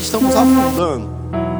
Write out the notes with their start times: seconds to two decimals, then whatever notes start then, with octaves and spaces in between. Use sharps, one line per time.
0.21 C4